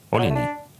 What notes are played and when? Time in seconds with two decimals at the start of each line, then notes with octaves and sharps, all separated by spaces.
0.14 G#3
0.19 F#3
0.25 D3
0.30 A3
0.35 D4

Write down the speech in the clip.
oli nii?